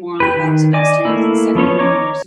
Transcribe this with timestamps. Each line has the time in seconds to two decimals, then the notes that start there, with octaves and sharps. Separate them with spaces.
0.20 G4 B4
0.36 D#3
0.73 D5 D#5 G#5 D6
1.05 A3 A#3 E4
1.55 F3 B3 C#4 C#5
1.79 C#5 D#5 A#5 D6